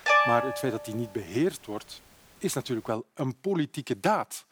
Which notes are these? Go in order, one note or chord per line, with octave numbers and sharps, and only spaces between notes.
D5 G#5 A5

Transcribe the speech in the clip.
maar het feit dat die niet beheerd wordt, is natuurlijk wel een politieke daad.